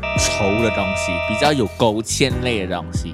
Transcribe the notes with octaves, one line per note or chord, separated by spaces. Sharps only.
D#5 E5 A#5 D6 E6